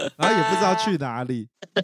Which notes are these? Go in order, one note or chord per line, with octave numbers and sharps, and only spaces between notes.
A3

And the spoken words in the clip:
然后也不知道去哪里，